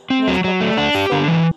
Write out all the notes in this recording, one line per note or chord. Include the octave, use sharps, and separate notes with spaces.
C4
F#3
F#3
A3
D4
G4
D3
E3